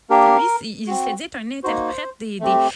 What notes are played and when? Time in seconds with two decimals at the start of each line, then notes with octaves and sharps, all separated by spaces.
0.10 A#3 D4 G4 A#4
0.87 C4 F#4
1.64 A#3 D#4 F#4 C5
2.40 A3 C4 G4